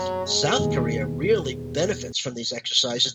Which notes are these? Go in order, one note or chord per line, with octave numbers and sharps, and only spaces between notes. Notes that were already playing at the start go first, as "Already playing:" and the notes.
Already playing: F#1 E2 B2 F#3 G#3
G#3
E1 D#2 D#3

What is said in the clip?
South Korea really benefits from these exercises.